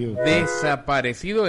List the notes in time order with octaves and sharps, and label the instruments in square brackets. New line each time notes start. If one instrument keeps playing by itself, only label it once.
[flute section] F4 G#4 B4 D#5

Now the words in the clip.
desaparecido.